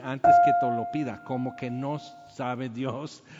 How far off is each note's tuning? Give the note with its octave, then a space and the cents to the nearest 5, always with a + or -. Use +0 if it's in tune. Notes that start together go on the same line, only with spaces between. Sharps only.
F5 +0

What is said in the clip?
antes que te lo pida, como que no sabe Dios